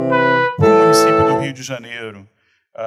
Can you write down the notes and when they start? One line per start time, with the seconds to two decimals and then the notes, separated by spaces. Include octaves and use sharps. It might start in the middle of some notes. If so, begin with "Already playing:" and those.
Already playing: C3 E3
0.10 B4
0.62 A2 E3 A4